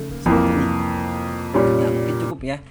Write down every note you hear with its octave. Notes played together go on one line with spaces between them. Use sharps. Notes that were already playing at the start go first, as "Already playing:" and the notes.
Already playing: C#3
F2 E3 A#3
A#2 G3 C#4